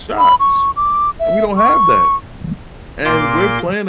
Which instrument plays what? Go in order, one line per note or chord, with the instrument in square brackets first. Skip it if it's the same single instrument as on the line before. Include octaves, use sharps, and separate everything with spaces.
[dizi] B5
C#6
D6
E5
C#6
[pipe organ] A#2 A#3 C6 D6